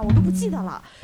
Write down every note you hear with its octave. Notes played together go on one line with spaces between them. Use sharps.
A3
A2
F#3